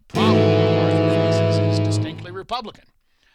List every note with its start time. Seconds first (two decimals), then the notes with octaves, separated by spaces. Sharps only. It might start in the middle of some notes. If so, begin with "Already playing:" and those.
0.15 G#2 D#3 E3 A3 F#4